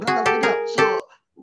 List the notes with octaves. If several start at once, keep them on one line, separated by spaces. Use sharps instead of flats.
F#4 G#4
G4 A4
G#4 A#4
G4 A4